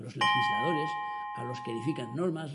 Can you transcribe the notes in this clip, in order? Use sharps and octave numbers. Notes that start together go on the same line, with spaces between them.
G#5 C6 A#6 D7 F#7 G7